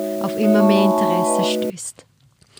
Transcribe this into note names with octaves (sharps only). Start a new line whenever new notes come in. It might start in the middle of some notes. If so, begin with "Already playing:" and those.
Already playing: G#3 D#4 F#4 C#5 E5
A3 D#4 F#4 C#5 E5
A5 C#6
G#5 B5
A5 C#6
F#5 A5
B4 D#5
A3 D#4 F#4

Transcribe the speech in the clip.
auf immer mehr Interesse stößt?